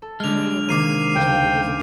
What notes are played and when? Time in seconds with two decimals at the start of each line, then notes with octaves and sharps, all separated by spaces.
0.02 A4
0.20 D3 G#3 F6 F7
0.69 C3 D#3 A#3 D6 C7 D#7
1.15 D2 C#3 F5 G5